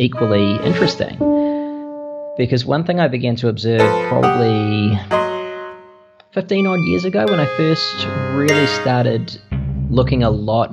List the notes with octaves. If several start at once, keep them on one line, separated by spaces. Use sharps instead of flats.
E4 D#5
C#4 A4
D4
F3 A4 B4
G4 F#5 D#6
F#3 D#5 C6
D6
G#4 C5
G2 C3
C#4 D#4 G#4 D#5 F5 A#6 C7
C#2 C3 G3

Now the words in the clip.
equally interesting. Because one thing I began to observe probably 15 odd years ago when I first really started looking a lot